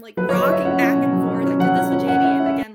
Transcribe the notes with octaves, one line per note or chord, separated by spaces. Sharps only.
F#3 B4
C#5
F#3
D#5
E4 E5
C#4 F#5
C#4
B2
F#3
C#4
C#4
F#3 F#5
C#4
C#4
C#4 F#5
E4
E4
E5